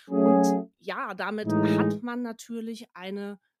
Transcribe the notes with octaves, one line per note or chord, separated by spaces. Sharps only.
F#3 A3 C#4 G#4
A2 E3 G#3 D#4